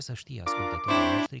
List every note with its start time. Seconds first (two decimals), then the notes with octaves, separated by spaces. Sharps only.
0.46 D4 F4 A#4 D6
0.88 C4 D4 E4 G4 C5 C#5